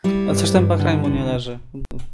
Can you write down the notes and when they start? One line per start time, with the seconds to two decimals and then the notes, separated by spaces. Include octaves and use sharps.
0.04 G3 E4
0.30 G2
0.54 G2
0.79 D3
1.04 D3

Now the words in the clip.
A coś ten Bahrain mu nie leży.